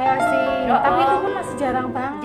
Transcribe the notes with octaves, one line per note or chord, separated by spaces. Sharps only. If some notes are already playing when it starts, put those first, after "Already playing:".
B2 A5
F5
E5
C#5
B2 C#5
C5
B4
C5
A2 F3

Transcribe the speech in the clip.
MRC Oh, tapi oh. itu pun masih jarang banget.